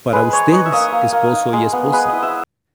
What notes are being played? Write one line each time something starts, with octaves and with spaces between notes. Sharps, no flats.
G#3 B4
G#3 C#5
D#4 C#5
E5
A#3 D#5
A#3
A#3
D#4
G#3
B3
G#3 B4
E4 D#5
E5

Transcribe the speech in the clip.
para ustedes, esposo y esposa.